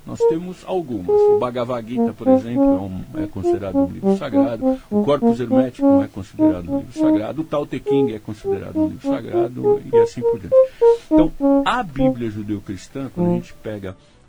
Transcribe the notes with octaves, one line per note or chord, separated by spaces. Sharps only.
A#4
G#4
A#3
C4
C#4
D#4
F4
C#4
G3
C#4
C4
G#3
A#3
C4
C#4
D#4
C#4
D#4
G#4
G4
D#4
C#4
F4
G#4
A#4
A#4
C5
A#4
D#4
C#4
C4
F3